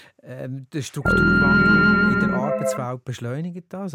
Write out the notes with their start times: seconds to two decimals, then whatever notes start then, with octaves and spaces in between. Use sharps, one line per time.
1.05 E1 F#3 G#3 F6
2.42 C5 E5